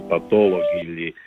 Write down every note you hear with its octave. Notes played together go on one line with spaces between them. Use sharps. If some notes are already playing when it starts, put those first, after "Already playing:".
Already playing: G2 E3 G3 B3
D5